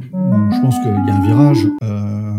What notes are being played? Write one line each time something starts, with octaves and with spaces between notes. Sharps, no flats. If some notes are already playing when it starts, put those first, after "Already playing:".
F#3
G#3
B3
B3
C#4
D4
E4
D4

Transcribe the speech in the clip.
bon, je pense qu'il y a un virage,